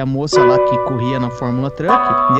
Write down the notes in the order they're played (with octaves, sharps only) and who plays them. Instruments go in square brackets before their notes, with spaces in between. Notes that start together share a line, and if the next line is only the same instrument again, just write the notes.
[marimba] F#4 [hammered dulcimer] B4 D5
[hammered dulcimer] B3 C#5 E5